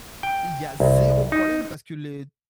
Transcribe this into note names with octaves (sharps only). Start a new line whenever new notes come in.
G5
C2
D#4